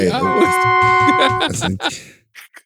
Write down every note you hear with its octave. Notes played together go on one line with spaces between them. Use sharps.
F#4 C6